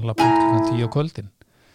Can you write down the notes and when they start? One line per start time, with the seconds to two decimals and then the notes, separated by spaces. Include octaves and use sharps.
0.18 A2 E4 G#5 A#5